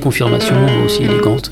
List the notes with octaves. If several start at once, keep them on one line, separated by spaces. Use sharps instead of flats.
G#3
A3
F#3
G3
G#3
G#3